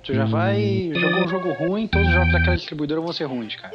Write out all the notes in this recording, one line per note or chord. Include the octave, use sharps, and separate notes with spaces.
A2
F3 D5 D#6
C#5
E2 G5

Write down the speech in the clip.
Tu já vai. Jogou um jogo ruim, todos os jogos daquela distribuidora vão ser ruins, cara.